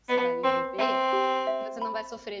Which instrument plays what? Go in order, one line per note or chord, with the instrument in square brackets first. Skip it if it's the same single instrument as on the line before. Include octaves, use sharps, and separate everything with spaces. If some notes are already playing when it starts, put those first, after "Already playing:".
[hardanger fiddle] B3 [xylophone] D#5
[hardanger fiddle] C4 [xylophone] C6
[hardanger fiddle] C4 [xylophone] E5
[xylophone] G4
E5
B5